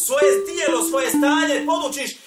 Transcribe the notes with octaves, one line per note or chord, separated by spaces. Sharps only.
G4
E4
D4